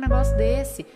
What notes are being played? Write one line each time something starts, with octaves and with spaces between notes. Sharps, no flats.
G#1 C#5